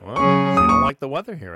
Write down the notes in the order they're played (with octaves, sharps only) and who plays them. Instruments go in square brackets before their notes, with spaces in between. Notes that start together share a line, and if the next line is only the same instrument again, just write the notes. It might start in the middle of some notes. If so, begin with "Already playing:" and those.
[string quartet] C#3 F#3 C#4 G#4 C#5 [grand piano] C#6
[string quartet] D#2 [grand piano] D#6
[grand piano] C#6